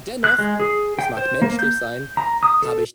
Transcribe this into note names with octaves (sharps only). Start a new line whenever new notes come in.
F#6
G#3
G#4
G5
C5
A#3
G6
A#5
D#6
A4